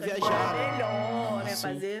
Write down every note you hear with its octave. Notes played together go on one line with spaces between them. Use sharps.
A#2 D#5 F#5 C#6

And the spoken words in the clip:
a viajar, né? melhor, Ah, né? sim. Fazer,